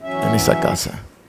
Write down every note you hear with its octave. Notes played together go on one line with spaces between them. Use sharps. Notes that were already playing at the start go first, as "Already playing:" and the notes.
E2 F#3 C#4 E5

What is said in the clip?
en esa casa.